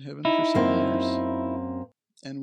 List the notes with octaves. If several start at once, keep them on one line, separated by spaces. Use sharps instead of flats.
D#4 E4
F#2 A#3 C4